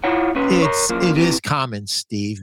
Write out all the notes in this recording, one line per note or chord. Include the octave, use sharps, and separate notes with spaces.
E4 F4 C#5 F#5
D#2 C#4 B4
A#4 C#5
F#2 F3 A#3
C3 E3